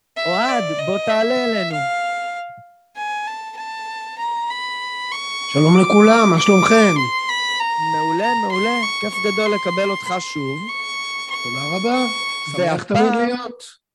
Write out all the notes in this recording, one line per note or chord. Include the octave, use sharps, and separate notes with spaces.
E5
D5
D#5
E5
F5
G#5
A5
A5
A#5
B5
C#6
D6
D6
C6
B5
A#5
A#5
C6
C#6
C#6
C6
C6
C#6
C#6
C#6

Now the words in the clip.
אוהד, בוא תעלה אלינו. שלום לכולם, מה שלומכם? מעולה, מעולה. כיף גדול לקבל אותך שוב. תודה רבה. שמח תמיד להיות.